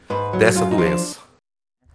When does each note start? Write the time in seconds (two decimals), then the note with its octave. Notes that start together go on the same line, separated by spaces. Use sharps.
0.10 G#2 B4
0.33 F#3
0.55 F#2 F4
0.71 D#4
0.78 F3
0.86 D4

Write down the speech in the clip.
dessa doença.